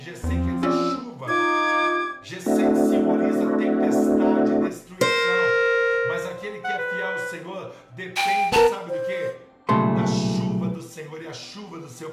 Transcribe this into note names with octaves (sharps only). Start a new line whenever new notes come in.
E2 F3 C4
C#4 F4 D5 E6
D#4 F4 D6 G#6
A3 C4 D4 E4 F#4
A#4 C5
F#5
B4
G5
B3 A#4 A5
C5
B1 A#2 C#3 G3 A3 C6